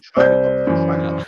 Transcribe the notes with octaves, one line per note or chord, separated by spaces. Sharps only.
C2 C5 D5 G6
F#2 E3